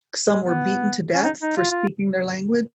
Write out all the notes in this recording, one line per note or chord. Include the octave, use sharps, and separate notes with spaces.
G#3
B3
C#4
D#4
D#4
F4
F4